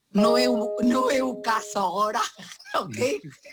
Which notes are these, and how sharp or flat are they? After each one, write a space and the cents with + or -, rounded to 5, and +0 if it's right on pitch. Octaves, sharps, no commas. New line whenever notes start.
G#4 +0 D#5 +0